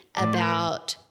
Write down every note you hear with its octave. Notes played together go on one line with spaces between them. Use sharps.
A2 D5
C5
A#4